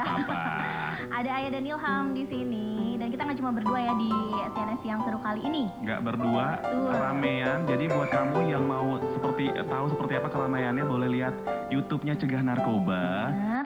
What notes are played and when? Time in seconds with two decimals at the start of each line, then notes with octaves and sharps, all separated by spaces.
0.09 B2 G5 B5
0.53 G3
0.98 B2
1.43 B2
1.87 G3
2.32 B2
2.77 G3
3.21 B2
3.66 G3 B5 D6
3.88 B5 D6
4.11 G3 C6 E6
4.32 B5 D6
4.55 B2 A5 C6
5.00 B2 G5 B5
5.44 B2 F5 A5
5.89 G3
6.20 E5
6.26 F5
6.33 G3 E5 G5
6.64 D5 F5
6.78 G3
6.93 C5 E5
7.23 C3 B4 D5
7.45 C5 E5
7.67 F3 B4 D5
7.90 C5 E5
8.12 C3 D5 F5
8.34 G4 B4
8.57 C3 A4
8.79 G4
9.01 C3 A4
9.23 A4
9.46 F3 G4
9.68 A4
9.91 F3 A4
10.13 B4 D5
10.35 F3 A4 C5
10.57 G4 B4
10.80 G3 A4 C5
11.02 A4
11.24 G3 A4
11.47 D5 F5
11.69 G3
12.14 G3
12.58 G3 E5 G5
13.03 C3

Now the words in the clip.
apa-apa. Ada Ayah dan Ilham di sini dan kita nggak cuma berdua ya di CNS yang seru kali ini. Nggak berdua, Betul. ramean. Jadi buat kamu yang mau seperti tahu seperti apa keramaiannya boleh lihat YouTube-nya Cegah Narkoba. Benar.